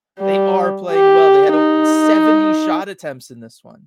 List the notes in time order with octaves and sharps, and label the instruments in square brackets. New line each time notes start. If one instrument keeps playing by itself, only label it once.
[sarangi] G3
G4
D#4